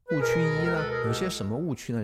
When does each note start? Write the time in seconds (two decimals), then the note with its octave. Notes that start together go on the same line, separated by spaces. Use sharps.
0.09 B4
0.20 B2 G#4 A#4
0.43 G#4
0.48 C#2
0.54 A4
0.64 A#4
0.76 B2 A4 B4
0.90 G#4 A#4
1.03 C#2 G4 A4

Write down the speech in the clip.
误区一呢，有些什么误区呢？